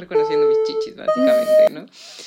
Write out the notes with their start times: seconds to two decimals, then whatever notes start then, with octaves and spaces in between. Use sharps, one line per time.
0.14 A4
1.08 D#5